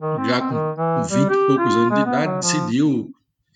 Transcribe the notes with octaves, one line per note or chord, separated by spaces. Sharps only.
D#3
C4
C4
D#3
E3
G3
G4
F4
G#3
B3
F#3
F3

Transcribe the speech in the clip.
já com, com 20 e poucos anos de idade, decidiu